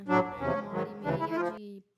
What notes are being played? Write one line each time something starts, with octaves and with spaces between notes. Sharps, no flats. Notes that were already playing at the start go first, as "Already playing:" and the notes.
A2 F#3 D4
E2 C3 F3 C#4
G#2 D#3 F#3
D2 C#3 E3 D4
E4
E4
F3 F4